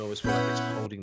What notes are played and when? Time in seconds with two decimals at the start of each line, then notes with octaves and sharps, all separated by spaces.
0.24 A#2 B3 C#4 E4 F#5 B5 G6